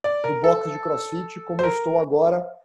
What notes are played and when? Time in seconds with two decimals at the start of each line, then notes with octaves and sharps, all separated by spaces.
0.04 D5
0.24 A#4
0.44 A4
1.59 C5
1.63 A#4